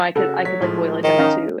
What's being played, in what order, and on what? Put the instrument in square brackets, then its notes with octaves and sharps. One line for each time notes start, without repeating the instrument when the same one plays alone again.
[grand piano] C#3 F#4 [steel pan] A4
[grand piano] F#3 C#5 B6
A2 F3 G#3
[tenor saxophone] D#3
[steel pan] C#4 D#4 F5 [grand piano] F6 A#6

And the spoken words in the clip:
i could i could like boil it down to